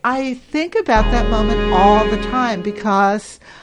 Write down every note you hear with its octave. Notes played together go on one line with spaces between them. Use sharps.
D#1 F#2 G#3 G#4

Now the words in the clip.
I think about that moment all the time because